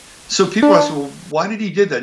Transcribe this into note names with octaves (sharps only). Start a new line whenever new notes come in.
D4